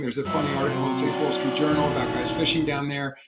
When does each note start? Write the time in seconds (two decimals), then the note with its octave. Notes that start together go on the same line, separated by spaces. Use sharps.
0.25 G2 F3 F#3 D#5 E5 E6
0.67 C3 F#3
1.06 C#4 D4
1.70 E1 A1 D#2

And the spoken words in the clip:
There's a funny article in today's Wall Street Journal about guys fishing down there.